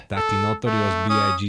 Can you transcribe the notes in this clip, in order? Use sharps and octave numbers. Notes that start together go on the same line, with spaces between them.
A4
A3
C#4 D#6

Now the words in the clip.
taký Notorious B.I.G.